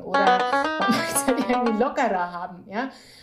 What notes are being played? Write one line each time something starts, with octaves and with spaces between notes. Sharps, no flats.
C#4
B3
B3
C#4
D#4
G4
E4
C#4
A#3
G3
B3
C#4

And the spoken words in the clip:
oder man möchte es halt irgendwie lockerer haben, ja.